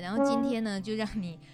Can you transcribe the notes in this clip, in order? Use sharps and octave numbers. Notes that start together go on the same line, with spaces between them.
C#4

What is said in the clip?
然后今天呢，就让你